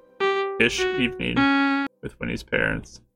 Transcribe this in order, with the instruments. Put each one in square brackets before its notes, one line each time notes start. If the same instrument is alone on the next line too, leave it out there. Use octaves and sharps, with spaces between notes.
[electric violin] G4
F#4
C#4